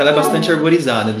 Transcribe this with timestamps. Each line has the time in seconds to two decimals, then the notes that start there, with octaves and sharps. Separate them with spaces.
0.13 A4
0.18 C#4
0.24 F#4
0.29 A3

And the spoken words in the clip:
ela é bastante arborizada, né?